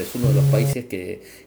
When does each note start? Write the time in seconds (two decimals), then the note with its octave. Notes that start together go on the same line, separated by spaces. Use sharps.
0.24 C#3